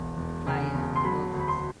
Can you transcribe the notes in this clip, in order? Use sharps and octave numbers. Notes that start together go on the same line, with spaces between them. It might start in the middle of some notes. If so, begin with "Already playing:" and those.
Already playing: E1 E2
E1
C#3
E1
C6
F#3 B5
D2
B5
C6